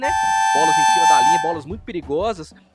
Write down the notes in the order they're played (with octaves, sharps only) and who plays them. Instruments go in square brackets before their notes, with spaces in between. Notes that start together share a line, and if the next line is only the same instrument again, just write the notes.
[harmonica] G5 A5